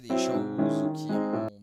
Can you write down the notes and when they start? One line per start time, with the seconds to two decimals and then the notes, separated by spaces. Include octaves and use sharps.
0.10 F#3 C4 E4
0.34 G#2
0.58 D#3 G#3 C#4 E4
0.84 D#3
1.09 G#3 C4 D#4
1.33 A2